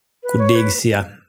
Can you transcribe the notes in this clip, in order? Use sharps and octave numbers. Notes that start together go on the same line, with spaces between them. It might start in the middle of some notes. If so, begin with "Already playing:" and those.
B4
C#5
B4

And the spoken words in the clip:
kuin Diggsia,